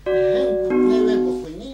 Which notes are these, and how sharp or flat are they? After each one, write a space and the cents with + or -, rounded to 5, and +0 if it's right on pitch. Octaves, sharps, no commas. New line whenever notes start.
F#4 +0 D5 +0
B3 +30 D#4 -35 F#4 +20